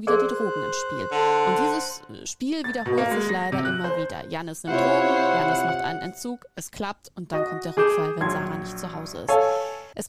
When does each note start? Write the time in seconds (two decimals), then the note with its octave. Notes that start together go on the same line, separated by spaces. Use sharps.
0.07 G#4 A#4 C5 D5 F#6
1.11 D3
2.64 A6
2.86 B2
2.98 A#3
3.11 G#3
3.29 A#6
3.52 C3
3.65 F#6
3.84 C5
4.68 C3 E4 F4 C5 C#5 F#5
7.33 F#4 D#5
7.77 G#4 D6 G6 E7
8.21 A#1 F#3 C6 G#6
9.28 A4 C#5 F5 G#5